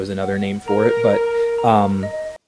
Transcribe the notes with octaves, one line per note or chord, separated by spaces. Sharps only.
F#5
A#4 A#5
A#5
A#5
D#5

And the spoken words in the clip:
is another name for it. But um,